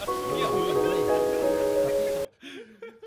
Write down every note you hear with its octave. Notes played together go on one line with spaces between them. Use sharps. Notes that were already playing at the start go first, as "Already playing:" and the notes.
F#4 B4 C#6
G#4 C#5
C#6
F#4 B4
D#4 G#4 B4
B4 D#5 G#5
D#4 G#4 C#5
C#5